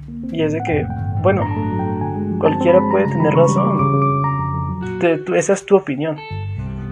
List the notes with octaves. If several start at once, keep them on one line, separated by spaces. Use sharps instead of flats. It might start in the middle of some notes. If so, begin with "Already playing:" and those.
Already playing: D3
A#3
C4
A2
A2
F#5
E3 G5
A3
G5
A2
A2
A3
D4 A#5
A5
A3 A#5
F#3
G5
A3
D3 G#5
G#3
F3
C4 A5
C4
B5
G#3
G3 A#5
C#3 A#5
E3 B5
C#3 C#6
G3
D6
G3
C#3 D6
C#3
D6
F2
C#3 A#5
F2
F2
F#3
A#2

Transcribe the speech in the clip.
Y es de que, bueno, cualquiera puede tener razón. esa es tu opinión.